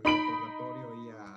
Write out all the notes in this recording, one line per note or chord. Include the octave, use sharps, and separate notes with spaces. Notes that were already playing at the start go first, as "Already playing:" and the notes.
D#4 B5 D7 F#7